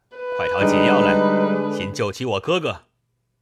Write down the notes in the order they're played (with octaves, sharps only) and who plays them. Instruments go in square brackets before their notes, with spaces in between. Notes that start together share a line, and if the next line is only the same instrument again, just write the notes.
[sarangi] B4
[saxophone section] D3 G#3 D4 [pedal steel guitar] G3 [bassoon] D#4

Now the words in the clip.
快讨解药来，先救起我哥哥。